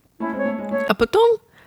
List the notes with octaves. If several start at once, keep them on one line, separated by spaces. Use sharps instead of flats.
A3 C#4 E4
G#3 C4
C#5
A3
G#3
A3 C#5